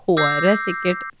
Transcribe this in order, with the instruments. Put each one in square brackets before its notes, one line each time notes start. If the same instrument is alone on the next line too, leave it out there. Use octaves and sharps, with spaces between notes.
[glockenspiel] D6 E6 G6 A#6 C7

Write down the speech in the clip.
håret sikkert